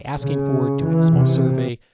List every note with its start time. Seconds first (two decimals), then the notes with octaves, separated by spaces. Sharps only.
0.19 C#3
0.83 E3
1.16 C3